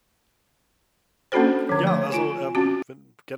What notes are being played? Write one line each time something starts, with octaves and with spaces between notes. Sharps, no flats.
A#3 C#4 D4 F#4 A4 C5
D3 F3
A3 C#5
F4 G#5
C4 C#4 F#4